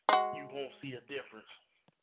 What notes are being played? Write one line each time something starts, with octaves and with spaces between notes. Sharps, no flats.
G#3 F#4